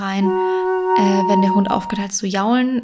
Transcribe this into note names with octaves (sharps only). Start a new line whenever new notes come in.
F#4 A#5